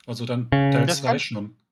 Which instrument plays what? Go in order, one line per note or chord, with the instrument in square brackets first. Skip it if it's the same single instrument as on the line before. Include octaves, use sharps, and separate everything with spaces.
[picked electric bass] C#3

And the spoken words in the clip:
Also, dann Teil Das 2 kann schon.